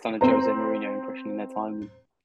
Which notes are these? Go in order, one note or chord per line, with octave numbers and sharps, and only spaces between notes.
C4 C5 A#5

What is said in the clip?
done a Jose Mourinho impression in their time. And